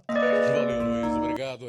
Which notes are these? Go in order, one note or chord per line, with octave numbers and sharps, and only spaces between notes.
A#3 D#5
D5
B4
G#4 D5
A#3
A#3
D#4